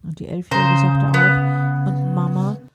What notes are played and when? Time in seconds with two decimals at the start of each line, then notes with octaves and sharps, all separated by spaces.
0.51 C#3 C5 A#5
1.14 B3